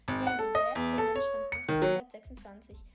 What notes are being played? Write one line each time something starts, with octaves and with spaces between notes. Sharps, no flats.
G#1
F#5
A4
D#5
E2
A4
C#5
C#7
D#3
F#3